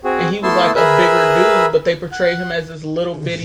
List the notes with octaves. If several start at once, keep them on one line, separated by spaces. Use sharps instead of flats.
C4 F#4 G#4
A3 B3 E4 A5 C6 E6
G#4 A#4 B4 E5 B5 E6
F#5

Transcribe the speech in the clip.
and he was like a bigger dude, but they portrayed him as this little bitty